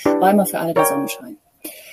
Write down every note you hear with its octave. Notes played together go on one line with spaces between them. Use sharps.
D4 E4 G4 B4 D5
A#4 C#5 D5 F#5 G5